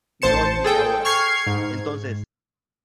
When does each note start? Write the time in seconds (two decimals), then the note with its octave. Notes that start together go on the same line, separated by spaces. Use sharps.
0.22 A1 C5 A5 C#7
0.64 G#4 A4 G5
1.05 C#6 F6 G#6 C7
1.47 G#2